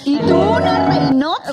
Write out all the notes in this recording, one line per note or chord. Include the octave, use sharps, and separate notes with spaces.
F#2 E3 A#4
E5
E5
E5
F#5
G#5
D#2 C#3 E3 F#5